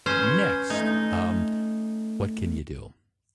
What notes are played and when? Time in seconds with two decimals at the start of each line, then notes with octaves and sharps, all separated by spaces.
0.06 C#4 B4 C5
0.70 A3 D#4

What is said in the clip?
next. Um, what can you do?